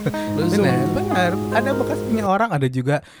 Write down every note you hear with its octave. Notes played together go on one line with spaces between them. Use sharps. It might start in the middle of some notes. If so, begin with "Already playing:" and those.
Already playing: G#3
D#4
G#2
F4
G#2 F#4
G#3 G#4
G#3 C5
A#4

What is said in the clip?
lu zoom benar tuh. benar ada bekas punya orang ada juga